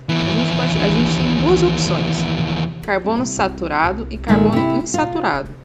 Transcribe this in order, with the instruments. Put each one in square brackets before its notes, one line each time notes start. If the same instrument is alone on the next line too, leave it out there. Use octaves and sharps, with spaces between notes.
[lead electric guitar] D#2 E3
[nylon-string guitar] A#2 D#3 G#3 A3
C3 E4
F4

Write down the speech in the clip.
A gente, pode, a gente tem duas opções: carbono saturado e carbono insaturado.